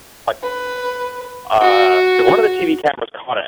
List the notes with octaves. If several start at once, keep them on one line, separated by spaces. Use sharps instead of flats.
B4
F#4